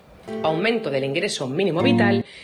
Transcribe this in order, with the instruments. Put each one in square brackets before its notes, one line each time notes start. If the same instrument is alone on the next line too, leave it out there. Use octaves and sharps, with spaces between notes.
[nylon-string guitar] A3 G4
[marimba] A2 F#3 A#3 [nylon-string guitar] F4